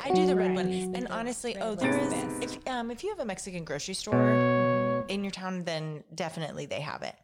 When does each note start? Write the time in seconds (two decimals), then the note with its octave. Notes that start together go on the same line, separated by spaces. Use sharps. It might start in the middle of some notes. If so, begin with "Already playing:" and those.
0.10 F#3 F#4
1.81 G#2 C3 B3 A6 D7
4.12 B2 C#5